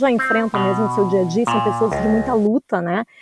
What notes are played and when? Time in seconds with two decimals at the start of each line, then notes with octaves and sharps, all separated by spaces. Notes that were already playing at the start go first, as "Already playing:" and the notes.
0.19 C4
0.54 B2
1.47 A#2
1.92 C#2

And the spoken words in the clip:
já enfrentam mesmo no seu dia a dia, são pessoas de muita luta, né,